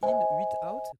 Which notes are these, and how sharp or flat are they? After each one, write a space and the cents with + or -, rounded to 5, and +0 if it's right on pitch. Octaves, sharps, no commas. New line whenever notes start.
C5 +0 D#5 +45 G#5 +0